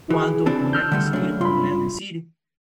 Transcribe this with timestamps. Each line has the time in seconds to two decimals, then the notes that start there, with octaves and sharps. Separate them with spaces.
0.10 E3 F#4 G#4
0.46 E3 C4 D4 A5
0.73 E6 F6 G6
0.92 D3 G3 A3
1.13 C#3 F#3 A3 D4
1.41 G2 F4 B5 C6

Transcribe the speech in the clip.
cuánto podría recibir, me podrían decir.